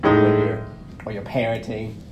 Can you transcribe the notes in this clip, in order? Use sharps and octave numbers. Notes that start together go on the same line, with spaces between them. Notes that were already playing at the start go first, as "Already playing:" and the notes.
A2 G#3 D#4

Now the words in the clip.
when you're when you're parenting